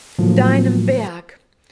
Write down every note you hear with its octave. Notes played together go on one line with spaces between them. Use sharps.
A2 D3 F3 F#3 A#3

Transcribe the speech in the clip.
deinem Berg,